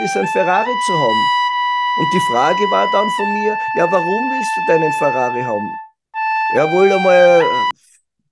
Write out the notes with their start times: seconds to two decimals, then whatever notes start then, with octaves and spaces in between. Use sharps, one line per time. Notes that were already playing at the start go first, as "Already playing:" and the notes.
Already playing: G5
0.23 A5
0.65 B5
1.08 B5
1.50 B5
2.34 B5
3.19 A5
6.15 A5
6.57 G5
7.40 B5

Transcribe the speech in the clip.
ist, ein Ferrari zu haben. Und die Frage war dann von mir, ja, warum willst du deinen Ferrari haben? Er wollte mal,